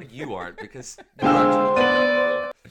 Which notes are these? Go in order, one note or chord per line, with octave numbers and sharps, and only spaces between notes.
D3 G#3 C5 F5 G5 G#5 E6
B3 D5 D#7 F#7